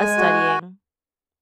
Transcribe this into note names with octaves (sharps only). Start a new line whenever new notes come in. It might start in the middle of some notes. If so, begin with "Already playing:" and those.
Already playing: G#3 G#5
F#4